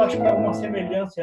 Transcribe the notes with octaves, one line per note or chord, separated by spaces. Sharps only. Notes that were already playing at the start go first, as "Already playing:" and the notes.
Already playing: B3 E5
A2
F5
E5
A2